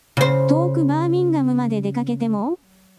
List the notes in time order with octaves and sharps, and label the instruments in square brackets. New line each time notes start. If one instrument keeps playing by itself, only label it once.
[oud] C#3 C5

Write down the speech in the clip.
遠くバーミンガムまで出かけても？